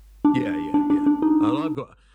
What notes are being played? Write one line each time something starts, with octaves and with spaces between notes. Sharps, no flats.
D4
D4
D4
D4
D#4